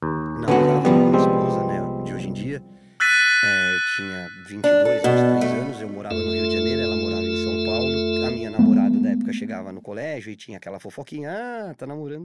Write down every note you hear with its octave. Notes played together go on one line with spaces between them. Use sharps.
D#2
D3 B3 C#4 F#4
C2 F3 G3 B3
G3 G#3 C4
E6 F#6 A6 B6 D#7
D4
A4
B2
A3
F2 A3 F4 A4 E5
G#3 A3 B3